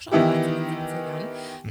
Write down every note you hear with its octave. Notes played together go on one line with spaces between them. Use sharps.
D#3 E3 B3 E4 G4